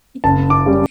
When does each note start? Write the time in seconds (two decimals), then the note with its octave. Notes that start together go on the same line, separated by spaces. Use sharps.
0.24 F#1 A5
0.50 D6
0.66 C#3 G3